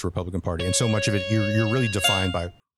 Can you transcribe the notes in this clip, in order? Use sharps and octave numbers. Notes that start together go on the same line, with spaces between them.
C#5
F5